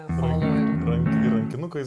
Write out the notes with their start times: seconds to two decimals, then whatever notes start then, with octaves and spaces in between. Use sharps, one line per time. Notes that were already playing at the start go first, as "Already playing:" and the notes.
0.09 E2
0.41 D#3 F#3 A3 C#4
0.74 E2
1.06 D#3 F#3 A3 C#4